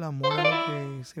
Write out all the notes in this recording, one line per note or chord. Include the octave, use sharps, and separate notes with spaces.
C5
A4
F4
D5
E4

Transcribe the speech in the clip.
la Mora, lo que se